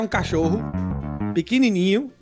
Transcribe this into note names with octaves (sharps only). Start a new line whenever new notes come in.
E1
E1
F#2
D2
F#2
C#2
D2
G#2